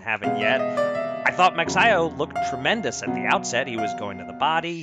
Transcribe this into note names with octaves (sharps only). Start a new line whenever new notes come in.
B2 G#3 B3 F5
E5
D#5
D5
E5
E2 C#3 F#3
F5
B2 F#3 B3
F5